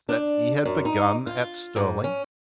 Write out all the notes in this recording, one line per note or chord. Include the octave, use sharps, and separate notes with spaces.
D4
F#2
D#4
F4
G#2
C#4